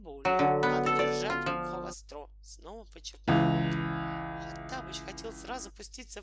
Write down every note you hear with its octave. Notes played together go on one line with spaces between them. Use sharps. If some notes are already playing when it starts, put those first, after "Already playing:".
F#3
D3
B3
A4
D5
F4
F3
C#2 E3